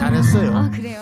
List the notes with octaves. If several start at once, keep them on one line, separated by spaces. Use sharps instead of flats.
A#3
A#2
E3
G2
G#2